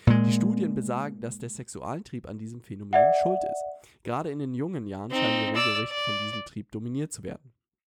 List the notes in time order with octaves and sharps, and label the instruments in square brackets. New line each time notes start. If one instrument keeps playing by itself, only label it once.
[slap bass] A#2 G#3
[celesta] D5 E5 F#5
[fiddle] C4 D#4
D5 E6
D5